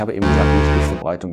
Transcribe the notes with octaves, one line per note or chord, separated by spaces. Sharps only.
D2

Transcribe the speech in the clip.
habe eben gesagt, nicht durch Verbreitung